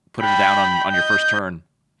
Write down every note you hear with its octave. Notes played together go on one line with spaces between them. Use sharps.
G5 B5
D#5 G6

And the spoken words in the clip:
put it down on, on your first turn.